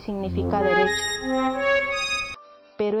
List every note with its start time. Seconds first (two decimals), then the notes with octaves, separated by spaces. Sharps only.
0.21 F2
0.55 G#4
0.86 A#6
1.21 C4
1.55 C#5
1.91 D#6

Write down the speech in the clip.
significa derecho. Pero